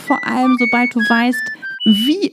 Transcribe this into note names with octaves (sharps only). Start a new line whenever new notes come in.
B6
D6
C#7
G#6
A6
G6
F#7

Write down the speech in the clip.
vor allem, sobald du weißt, wie